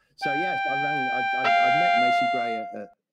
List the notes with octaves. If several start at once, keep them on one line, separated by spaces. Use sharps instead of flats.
G5
F5